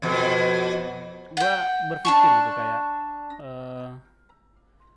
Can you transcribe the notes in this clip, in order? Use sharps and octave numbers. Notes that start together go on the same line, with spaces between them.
F2 B2
F#5 G5
D4 A5 C#6